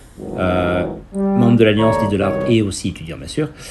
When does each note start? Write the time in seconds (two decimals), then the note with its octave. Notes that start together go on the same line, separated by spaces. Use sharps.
0.18 G#1 D2 D#3 E3 F#3
1.14 G3
1.78 D#2 A3 C#5 D5 A#5
2.19 C2 G#2 B2 D#3 C#5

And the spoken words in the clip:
Euh, membres de l'Alliance 10 dollars et aussi étudiants, bien sûr.